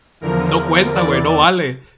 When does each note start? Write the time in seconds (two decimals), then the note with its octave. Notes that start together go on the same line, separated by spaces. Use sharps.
0.21 E2 D3 F3 A#4
0.93 E2 E3 D5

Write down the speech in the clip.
no cuenta, güey, no vale.